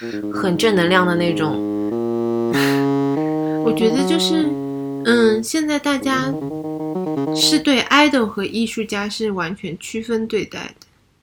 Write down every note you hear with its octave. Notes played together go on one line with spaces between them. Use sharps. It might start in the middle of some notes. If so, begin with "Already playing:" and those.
A#2
G#2
G#2
G#2
G#2
G#2
G#2
A#2
C#3
D#3
F#3
D#3
F#3
C#3
A#2
G#2
A#2
C#3
D#3
C#3
D#3
D#3
D#3
F#3
D#3
C#3
D#3
D#3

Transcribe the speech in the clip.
很正能量的那种。我觉得就是，嗯，现在大家 是对 idol 和艺术家是完全区分对待的。